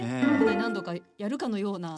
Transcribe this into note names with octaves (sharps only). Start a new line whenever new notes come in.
C#4
D4
C#4
A4
F4